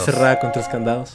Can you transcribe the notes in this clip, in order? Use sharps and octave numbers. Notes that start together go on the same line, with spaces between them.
C#4 F5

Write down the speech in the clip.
Está cerrada con tres candados.